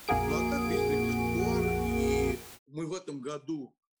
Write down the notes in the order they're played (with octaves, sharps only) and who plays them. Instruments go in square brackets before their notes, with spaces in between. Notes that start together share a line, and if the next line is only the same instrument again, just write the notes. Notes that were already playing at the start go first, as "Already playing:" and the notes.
[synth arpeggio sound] A#1 F2 A#3 F#4 G#4 D7